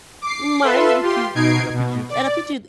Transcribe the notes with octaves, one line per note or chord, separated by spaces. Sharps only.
D6 C7
F4 A4 B4 E5 C6
F4 G4 C6
B2 D#4 G#6 C7 D7
B2
D5